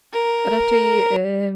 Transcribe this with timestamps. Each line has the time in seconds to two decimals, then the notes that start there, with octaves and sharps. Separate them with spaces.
0.13 A#4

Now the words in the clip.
raczej